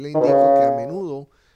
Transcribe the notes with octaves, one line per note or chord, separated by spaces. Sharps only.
D#3
B2
C#3